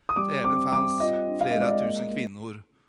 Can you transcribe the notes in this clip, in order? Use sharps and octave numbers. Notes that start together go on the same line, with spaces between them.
D#6
G3 D6
C4 D6
G3 D6
F4 D#5
D4
F5
G#3 D#5
D5
D#5
A#3
A#3